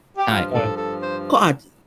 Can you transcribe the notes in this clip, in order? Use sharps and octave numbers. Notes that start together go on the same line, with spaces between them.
G4
G2 F3 F4
A4
A4
C5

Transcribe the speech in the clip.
ใช่เออก็อาจ